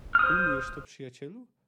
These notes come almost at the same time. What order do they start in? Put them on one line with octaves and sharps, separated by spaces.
F6 D#6 C5